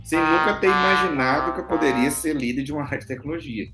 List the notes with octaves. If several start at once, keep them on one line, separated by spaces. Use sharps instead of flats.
D#3
D3
C3
A#2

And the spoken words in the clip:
sem nunca ter imaginado que eu poderia ser líder de uma área de tecnologia.